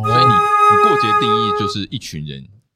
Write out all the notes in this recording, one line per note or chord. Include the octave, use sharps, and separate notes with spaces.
G#4 D#6